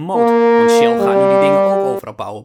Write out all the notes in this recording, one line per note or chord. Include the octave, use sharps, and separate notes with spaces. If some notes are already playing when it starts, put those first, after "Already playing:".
A#3
G3